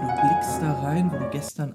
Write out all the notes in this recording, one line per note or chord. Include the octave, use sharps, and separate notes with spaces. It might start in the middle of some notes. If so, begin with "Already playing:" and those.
Already playing: F2 D3 F#3 G#5
F#5
G#5
F2 C#3 F#3
A2 G#3
C#5
D5